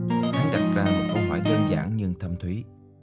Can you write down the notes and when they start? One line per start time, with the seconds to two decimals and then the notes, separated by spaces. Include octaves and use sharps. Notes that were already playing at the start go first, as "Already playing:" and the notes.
Already playing: A#2 F3
0.10 A#3 A#4
0.23 D#5
0.33 C#4 C#5
0.55 G#2 F3 D#4 D#5
0.86 D#4 D#5
1.09 D#5
1.15 F4 F5
1.45 G#2 D#3 D#4 D#5